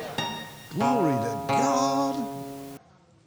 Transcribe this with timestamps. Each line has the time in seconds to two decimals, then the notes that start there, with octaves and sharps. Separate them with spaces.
0.18 A#5
0.80 C#3
1.49 C#3